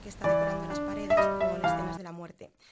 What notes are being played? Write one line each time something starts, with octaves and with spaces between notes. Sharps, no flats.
E3 D5
D4
E5
G3 D#5
E5
E3 F5